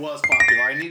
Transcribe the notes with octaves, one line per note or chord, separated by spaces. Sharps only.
C7
D7
A#6
A6